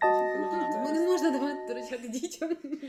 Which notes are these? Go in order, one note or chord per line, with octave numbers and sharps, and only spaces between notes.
F#4 D#5 A5 A#6